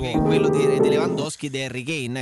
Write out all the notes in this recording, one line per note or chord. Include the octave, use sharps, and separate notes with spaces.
F1 D#2 D#3
G#4
G4
G4
G#4
G4
C2 B2 G#3 A4